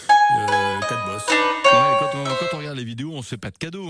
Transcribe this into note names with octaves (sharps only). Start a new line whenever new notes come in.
G#5
B4 G#5
D#5
D4 D#4 B4
C#5 F#5 G5
C5 E5